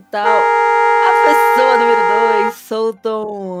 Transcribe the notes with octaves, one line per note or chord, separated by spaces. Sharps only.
G#4 A#4